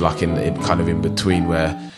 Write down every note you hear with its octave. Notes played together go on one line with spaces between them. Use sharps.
D#2 F4 F#4 B4 C5 D#5
F2 D3 F#3 C4 E4
G#2 B3 D4 G#4 B5
F3 D4 G5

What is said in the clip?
like in, in kind of in between where